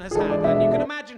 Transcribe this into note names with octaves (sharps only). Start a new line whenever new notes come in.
G#4
E3 G#3 D4 A4
D5
B2 G#3 B3 D4 E5
D4